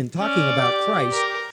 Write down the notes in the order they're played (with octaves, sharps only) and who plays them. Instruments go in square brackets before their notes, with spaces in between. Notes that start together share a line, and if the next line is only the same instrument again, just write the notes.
[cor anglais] C#4 [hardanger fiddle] D5
[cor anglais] G4
[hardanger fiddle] A#4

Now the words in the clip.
in talking about Christ.